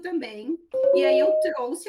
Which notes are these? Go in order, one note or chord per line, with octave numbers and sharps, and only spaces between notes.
C5
C#5
F#4
D#5